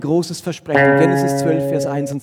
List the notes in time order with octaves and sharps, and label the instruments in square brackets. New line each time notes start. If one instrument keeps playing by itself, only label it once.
[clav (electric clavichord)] C#3